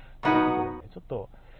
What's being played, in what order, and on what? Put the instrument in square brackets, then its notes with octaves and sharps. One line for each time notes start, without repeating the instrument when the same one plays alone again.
[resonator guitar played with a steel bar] B2 F#3 B3 D#4 F#4